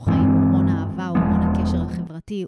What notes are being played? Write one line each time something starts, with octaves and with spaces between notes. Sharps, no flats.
G2 E3 G#3 C4
E1 F3 G#3 B3